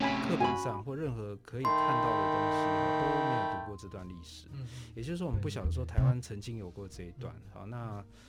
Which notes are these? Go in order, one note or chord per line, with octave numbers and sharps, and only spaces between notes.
A2 C3 C#4 G#5 B5
F#4 G#5 B5
D#3 A3 G5 B5 C6
G2
E2
C3